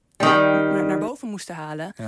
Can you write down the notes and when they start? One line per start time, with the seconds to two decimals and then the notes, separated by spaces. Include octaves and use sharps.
0.20 D#3 G3